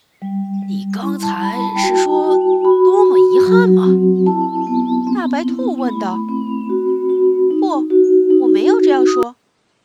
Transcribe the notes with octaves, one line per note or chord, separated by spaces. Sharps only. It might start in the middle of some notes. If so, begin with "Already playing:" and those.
G3
G3
E4 C6
A5
E4 B5
A5
G5
F#4 A5
F#4
F#4 B5
F#4
F#3
C4
E4 A5
B3
C4
E4
A3 B5
C4
F#4
F#4
D#4
F#4
D#4
F#4
D#6